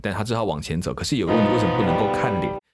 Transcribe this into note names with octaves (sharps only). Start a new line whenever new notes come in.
B2 F3 B3 D#4
G3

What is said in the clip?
但他只好往前走。可是有个问题，为什么不能够看脸？